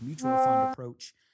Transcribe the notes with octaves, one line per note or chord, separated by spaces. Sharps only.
C4